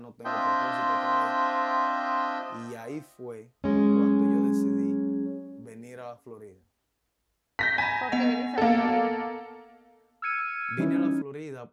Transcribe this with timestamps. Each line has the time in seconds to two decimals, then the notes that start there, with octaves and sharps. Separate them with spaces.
0.25 C4 D4 F4 D#5 E5 G5
3.64 F#3 G#3 C#4
7.59 G6 A#6 B6
7.78 G#5 A#5 B5
8.12 B3 D#5 F#5
8.58 A#3 A4
10.22 E6 F6 G#6 C#7 D#7
10.78 E3 G3 C#4 D#4 E4